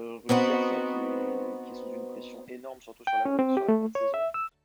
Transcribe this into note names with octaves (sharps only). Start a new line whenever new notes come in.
B3 C4 D#4 F#4
G5
C#4
C4
G4
A3
C#5
E5
E6